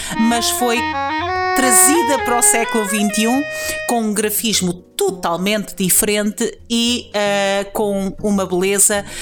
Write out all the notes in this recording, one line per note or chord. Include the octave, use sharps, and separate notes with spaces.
D#4
F4
F#4
D#4
C#4
D#4
F4
F#4
F#4
A#4
G#4
G#4
B4
C#5
F5
D#5
D#5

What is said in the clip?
mas foi trazida para o século XXI com um grafismo totalmente diferente e uh, com uma beleza